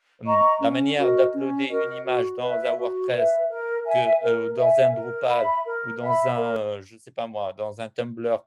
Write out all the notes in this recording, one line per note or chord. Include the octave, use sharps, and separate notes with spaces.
D#5 A#5 C#6
C#4
F#4 A#4 D#5
C#4
F#4 A#4 D#5
F#4
B4 E5
F#4
B4 E5
A#4
E5 G#5
A#4
E5 G#5
A#4
E5 B5
A#4
E5 B5
A#4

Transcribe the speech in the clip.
hum, la manière d'uploader une image dans un WordPress que euh, dans un Drupal ou dans un, je sais pas moi, dans un Tumblr